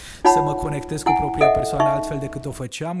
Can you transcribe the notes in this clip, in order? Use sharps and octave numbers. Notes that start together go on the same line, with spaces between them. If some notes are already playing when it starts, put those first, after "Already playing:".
D#4 F4 C#5 F#5 A5 B5
E4 F#5 G#5
A4 D#5 E5 F#5
D#4 E5 C#6